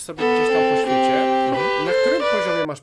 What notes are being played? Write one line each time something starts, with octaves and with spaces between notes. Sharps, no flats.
B3 A4
C4
C4 G4
G4 B4
A4 C5
B4 D5